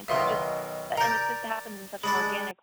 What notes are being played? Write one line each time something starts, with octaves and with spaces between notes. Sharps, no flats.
B1 B2 D#3 E5 F5 C6
A#4 D5 A#5 G6
G#3 D4 D5 B5